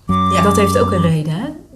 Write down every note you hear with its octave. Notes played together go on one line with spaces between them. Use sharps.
F#2 F#3 D6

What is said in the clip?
En dat heeft ook een reden, hè?